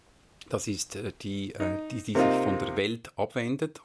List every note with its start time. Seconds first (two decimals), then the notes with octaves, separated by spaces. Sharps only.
1.60 D#4
2.15 C3 A#3 C4 D#4 F4